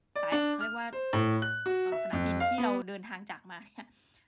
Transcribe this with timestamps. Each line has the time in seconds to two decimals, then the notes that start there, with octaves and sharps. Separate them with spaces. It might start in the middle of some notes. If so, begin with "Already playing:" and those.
0.16 D5
0.32 D4
0.61 F6
0.93 C5
1.13 A2
1.42 F#6
1.66 F#4
1.92 E5
2.13 F2
2.40 F5
2.58 B3